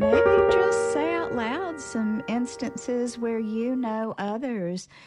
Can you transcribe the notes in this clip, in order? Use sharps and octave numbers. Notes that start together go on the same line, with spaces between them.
C#5
A#4
G4
G4
A#4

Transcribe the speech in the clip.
Maybe just say out loud some instances where you know others